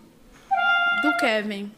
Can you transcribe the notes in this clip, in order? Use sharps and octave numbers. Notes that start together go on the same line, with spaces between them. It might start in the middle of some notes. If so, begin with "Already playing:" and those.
G5
F5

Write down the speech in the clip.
do Kevin.